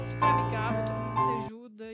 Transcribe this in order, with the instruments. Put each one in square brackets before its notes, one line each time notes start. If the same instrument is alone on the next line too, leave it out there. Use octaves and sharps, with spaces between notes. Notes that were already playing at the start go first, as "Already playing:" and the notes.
Already playing: [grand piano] A#1
A#1 A5 C6
A3
C3 A5 C6